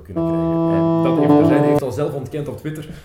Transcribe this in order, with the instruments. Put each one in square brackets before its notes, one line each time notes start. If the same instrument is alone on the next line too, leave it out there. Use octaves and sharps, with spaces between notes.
[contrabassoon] E3
D3
D3
E3
D3